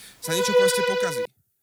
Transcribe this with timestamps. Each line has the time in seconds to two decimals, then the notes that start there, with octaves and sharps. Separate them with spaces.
0.22 B4